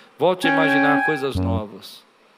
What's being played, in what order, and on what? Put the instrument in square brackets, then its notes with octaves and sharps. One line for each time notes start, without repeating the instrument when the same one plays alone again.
[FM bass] C#4 [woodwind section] G5 G#5
[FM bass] F#2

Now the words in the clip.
Volte a imaginar coisas novas.